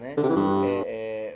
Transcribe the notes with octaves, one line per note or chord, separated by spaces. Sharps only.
D3
C3
E3
G2